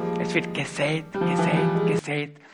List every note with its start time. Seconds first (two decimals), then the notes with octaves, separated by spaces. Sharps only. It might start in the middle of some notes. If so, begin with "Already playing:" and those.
Already playing: F3 G3 G#3 A#3
1.14 G3
1.21 F3
1.39 E3
1.56 G3
1.74 G#3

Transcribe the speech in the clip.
Es wird gesät, gesät, gesät.